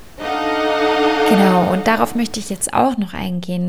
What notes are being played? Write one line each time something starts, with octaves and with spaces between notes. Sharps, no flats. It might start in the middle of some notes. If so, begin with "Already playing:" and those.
D4 D#4 A4 D#5 F5 F#5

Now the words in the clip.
Genau, und darauf möchte ich jetzt auch noch eingehen.